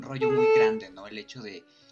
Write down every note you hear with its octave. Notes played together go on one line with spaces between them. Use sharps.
A4
G#4
A4